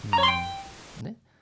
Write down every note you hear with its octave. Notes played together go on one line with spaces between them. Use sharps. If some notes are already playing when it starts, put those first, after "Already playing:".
A#5
C#5
C6
G5